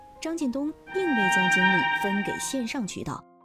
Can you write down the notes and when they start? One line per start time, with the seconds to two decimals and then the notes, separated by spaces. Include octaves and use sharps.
0.92 G5 A#5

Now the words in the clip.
张近东并未将精力分给线上渠道，